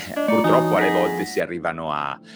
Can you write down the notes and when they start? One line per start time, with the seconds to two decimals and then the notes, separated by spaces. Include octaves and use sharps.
0.16 D4 D#5
0.28 A3 F4 D5 A#5 C#7
0.44 E3 D#4 F#4 C#5 G#5 D#6
0.77 F2 G#4 F#5 A#6 B6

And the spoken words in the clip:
purtroppo alle volte si arrivano a,